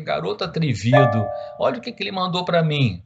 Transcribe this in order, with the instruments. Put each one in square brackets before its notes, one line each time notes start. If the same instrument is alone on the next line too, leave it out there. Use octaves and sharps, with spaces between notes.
[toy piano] D5 D#5 F5 F#5 G#5 D6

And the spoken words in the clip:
garoto atrevido, olha o que, que ele mandou para mim.